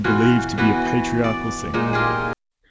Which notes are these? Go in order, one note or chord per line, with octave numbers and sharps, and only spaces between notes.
B2 E3 F4 F#4
E3 B3 F#4
D5
A#2 G#3 D#4
D#4 F4 G4 G#4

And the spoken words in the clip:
believe to be a patriarchal thing.